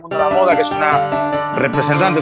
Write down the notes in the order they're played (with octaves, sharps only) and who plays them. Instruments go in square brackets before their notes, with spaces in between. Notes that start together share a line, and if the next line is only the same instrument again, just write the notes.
[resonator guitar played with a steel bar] G3
[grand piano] D5
[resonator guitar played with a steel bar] D4 [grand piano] E5
[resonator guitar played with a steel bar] D4 [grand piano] F5
[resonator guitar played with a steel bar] G3 [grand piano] G5
[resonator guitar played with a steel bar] D3 [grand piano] F5
[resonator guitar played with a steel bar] D4 [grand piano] E5
[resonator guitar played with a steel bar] D3 [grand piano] D5
[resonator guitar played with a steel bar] G3
D3
[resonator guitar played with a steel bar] F3 [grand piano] C5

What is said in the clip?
mundo de la moda, que es una representante,